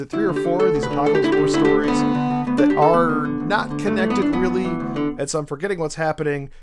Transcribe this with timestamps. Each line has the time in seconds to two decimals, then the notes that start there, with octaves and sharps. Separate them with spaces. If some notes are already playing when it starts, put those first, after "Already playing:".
0.13 D2 E4
0.29 D3
0.36 G4
0.44 D3
0.59 D2 A4
0.74 D2
0.83 B4
0.91 D3
1.06 D2 A4
1.15 G4
1.22 D3 E4
1.32 G4
1.37 D3
1.53 D2 E4
1.65 D2 G4
1.84 D3 B3
1.99 D2
2.15 D3
2.30 D3
2.47 D2 B3
2.58 D2 D4
2.70 G4
2.77 D3 A4
2.93 D2 B3
3.09 D3
3.25 D3
3.40 D2
3.55 D2
3.70 D3
3.86 G2 A3
3.98 E3 A3
4.10 B3
4.18 E3 D4
4.33 G2 B3
4.49 G2
4.65 E3
4.80 D2
4.96 D3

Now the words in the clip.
it three or four these apocalypse war stories that are not connected really and so i'm forgetting what's happening.